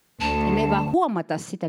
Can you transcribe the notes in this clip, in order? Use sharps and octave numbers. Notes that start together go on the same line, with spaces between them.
D2 A5